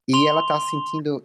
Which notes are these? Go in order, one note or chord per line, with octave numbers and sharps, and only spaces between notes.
C6 F7 G7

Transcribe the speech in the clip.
E ela tá sentindo,